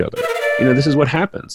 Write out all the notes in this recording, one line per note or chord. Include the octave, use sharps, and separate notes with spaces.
B4
E5
A#4
F5
D5